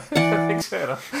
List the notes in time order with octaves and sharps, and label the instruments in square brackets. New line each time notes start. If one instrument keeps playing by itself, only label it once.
[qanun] E3 D5 F#5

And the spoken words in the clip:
Δεν ξέρω.